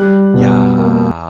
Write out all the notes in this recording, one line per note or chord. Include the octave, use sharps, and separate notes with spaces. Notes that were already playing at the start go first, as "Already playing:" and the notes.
Already playing: G3 F#6
B2
A#3